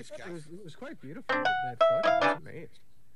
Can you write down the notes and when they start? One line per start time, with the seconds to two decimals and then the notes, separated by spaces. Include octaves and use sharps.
1.29 C4 D4
1.45 F#5
1.81 E5
2.03 E4 D#5 F5
2.21 C#3 E3 G3 D4